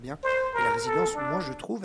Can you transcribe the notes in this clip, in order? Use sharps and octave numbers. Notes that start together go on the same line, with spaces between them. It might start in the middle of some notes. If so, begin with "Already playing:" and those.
C5
A#4
A4
D4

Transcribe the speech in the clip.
bien. Et la résidence, moi, je trouve,